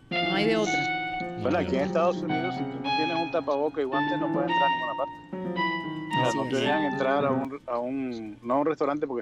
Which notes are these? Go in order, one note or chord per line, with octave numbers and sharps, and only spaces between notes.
F3 F5
E3
D#3
E3
F#5
F3
F#3
F#3
G3
F#3
F3
D#3
C3 F#5
C#3
G#5
D3 A5
D#3
E3
F3
A#5
F#3
F3
E3 B5
D#3
A#5
G#3
G3 A5
C#3
C3
B2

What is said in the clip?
no hay de otra. No, bueno, aquí en. Estados Unidos, si tú no tienes un tapaboca y guantes, no puedes entrar a ninguna parte. O sea, no te dejan entrar a un, a un, no a un restaurante porque